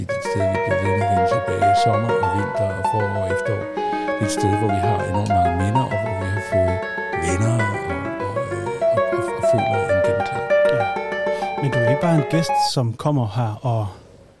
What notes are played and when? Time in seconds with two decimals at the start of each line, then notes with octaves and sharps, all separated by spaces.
0.09 C#5
0.25 A#4
0.40 E5
0.54 A#4
0.71 C#5
0.85 A#4
1.01 F5
1.16 A#4
1.31 C#5
1.48 A#4
1.62 F5
1.77 A#4
1.93 C#5
2.09 A#4
2.23 A5
2.38 B4
2.54 E5
2.70 B4
2.84 A5
3.00 B4
3.15 E5
3.30 B4
3.45 C#5
3.61 D#4
3.77 G#4
3.92 D#4
4.08 C#5
4.23 D#4
4.37 G#4
4.52 D#4
4.69 F5
4.83 G#4
4.99 C5
5.14 A#5
5.30 F5
5.45 G#4
5.60 C5
5.75 A#5
5.91 E5
6.06 A4
6.21 C#5
6.37 A4
6.52 E5
6.68 A4
6.82 C#5
6.98 A4
7.13 G4
7.28 C#4
7.44 E4
7.59 B4
7.74 G4
7.89 C#4
8.05 E4
8.20 B4
8.36 C#5
8.51 F4
8.66 A#4
8.81 E5
8.97 C#5
9.12 F4
9.28 A#4
9.43 E5
9.58 G5
9.73 A#4
9.89 D5
10.04 A#4
10.20 G5
10.35 A#4
10.50 D5
10.65 A#4
10.80 G5
10.96 A4
11.12 D5
11.26 A4
11.42 G5
11.58 A4
11.72 D5
11.87 A4
12.03 E5
12.18 G#4
12.33 C#5
12.49 G#5